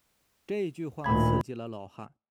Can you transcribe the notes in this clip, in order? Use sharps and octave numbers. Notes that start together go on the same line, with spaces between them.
D2 A#2 D#3 B5 G#6